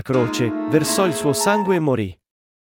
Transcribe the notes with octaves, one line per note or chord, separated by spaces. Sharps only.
G#3 A#3 D#4 F4
A3
A#3 C4 E4 G#4
A5 A#5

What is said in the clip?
croce, versò il suo sangue e morì.